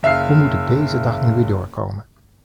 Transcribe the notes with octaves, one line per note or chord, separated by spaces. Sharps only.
F#1 E5 F5 F6 C7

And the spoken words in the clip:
hoe moet ik deze dag nu weer doorkomen?